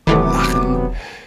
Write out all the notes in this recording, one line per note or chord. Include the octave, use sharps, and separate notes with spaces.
E1 C3 D#3 E3 F#3 A3 B3 D6